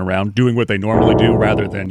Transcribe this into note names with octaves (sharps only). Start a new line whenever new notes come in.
B1 E2